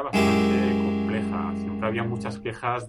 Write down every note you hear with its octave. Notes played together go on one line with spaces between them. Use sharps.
F#2 G#3 E4 G4 E5 D6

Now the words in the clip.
bastante compleja. Siempre había muchas quejas